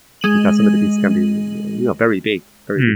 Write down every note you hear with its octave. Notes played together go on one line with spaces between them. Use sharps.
G#3 D#7 F#7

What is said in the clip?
Because some of the pieces can be, you know, very big, very Hmm.